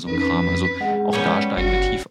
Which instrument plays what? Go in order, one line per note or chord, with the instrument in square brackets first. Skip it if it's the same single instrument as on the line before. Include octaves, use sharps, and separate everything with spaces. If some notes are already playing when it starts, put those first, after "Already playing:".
[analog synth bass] F2 [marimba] C4 C#4 D#4 [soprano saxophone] B4
[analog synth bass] G#3 [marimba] F#5
[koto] G3 C#4 C#5 [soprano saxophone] B3
[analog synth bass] G1 [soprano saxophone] F#4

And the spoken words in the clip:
so ein Kram. Also auch da steigen wir tief